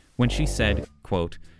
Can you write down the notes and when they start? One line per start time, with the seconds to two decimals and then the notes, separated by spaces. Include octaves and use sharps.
0.23 G1
0.59 D2